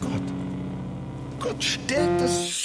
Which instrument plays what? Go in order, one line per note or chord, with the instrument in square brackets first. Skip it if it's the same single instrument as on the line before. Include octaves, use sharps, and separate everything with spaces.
[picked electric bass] B1 F#2 C#3
[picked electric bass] F#1 [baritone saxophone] F3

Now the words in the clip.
Gott? Gott stellt das